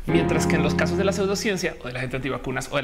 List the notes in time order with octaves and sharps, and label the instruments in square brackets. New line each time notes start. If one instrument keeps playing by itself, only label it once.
[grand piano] F2 C#3 F3 G#3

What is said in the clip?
Mientras que en los casos de la pseudociencia o de la gente antivacunas o de